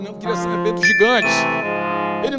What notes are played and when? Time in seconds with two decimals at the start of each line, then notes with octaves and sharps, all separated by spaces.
0.25 F3
0.83 A6 D7
1.22 C3 E3 A3 D#7
1.62 G#2 F3 G#3